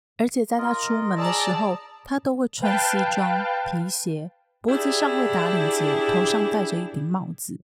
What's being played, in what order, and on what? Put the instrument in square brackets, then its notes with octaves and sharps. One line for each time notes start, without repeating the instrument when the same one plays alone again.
[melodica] F4 A#4 D#5
[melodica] G#4 E6 [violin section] D5 A5 A#5
[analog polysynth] B4 F5 G5 A5
[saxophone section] D4 E4 G4 G#4